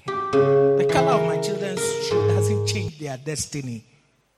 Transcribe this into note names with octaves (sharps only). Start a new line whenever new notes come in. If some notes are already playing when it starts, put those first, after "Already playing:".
G4
C#3
E3
A#4
A#4
G#2